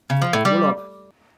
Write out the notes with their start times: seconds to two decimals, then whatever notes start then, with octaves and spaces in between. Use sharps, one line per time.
0.10 C#3
0.22 F3
0.33 A2
0.45 G3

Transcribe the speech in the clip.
Urlaub.